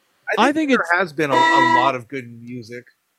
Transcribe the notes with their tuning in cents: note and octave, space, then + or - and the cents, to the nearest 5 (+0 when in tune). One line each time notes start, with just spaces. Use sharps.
E4 +10 B5 -30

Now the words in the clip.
I think there has been a, a lot of good music,